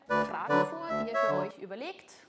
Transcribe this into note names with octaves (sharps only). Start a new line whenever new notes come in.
D2 B4 D5
D3 F#3 B4 D5
D2 E5
C#5 E5
D3 F#3